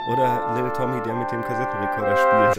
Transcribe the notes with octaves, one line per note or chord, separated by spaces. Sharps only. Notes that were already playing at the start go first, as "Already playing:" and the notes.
Already playing: A5
D4 F4 A4
G3 D4 G4 C5 G5
C4 G4 C5 F5